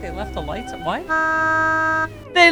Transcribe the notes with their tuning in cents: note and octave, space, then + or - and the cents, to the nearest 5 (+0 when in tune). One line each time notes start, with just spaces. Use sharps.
D#4 +40